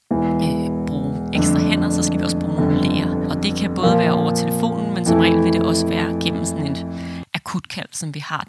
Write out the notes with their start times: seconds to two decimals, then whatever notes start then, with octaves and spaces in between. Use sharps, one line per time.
0.11 E1 E2 E3
1.34 G1 F2 D3 A3 D4
2.58 G1 F2 D3
3.82 A#2 F3 A#3 F4
5.06 F2 E3 A3 E4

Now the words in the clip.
øh, bruge ekstra hænder, så skal vi også bruge nogle læger. Og det kan både være over telefonen, men som regel vil det også være gennem sådan et akutkald, som vi har.